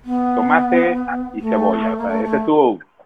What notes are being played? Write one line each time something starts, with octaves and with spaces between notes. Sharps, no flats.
B3
A3
A#3
A3
A3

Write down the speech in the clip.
tomate y cebolla, o sea, esa es su,